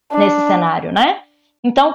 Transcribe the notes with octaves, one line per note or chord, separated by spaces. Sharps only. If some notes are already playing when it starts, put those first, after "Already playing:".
D4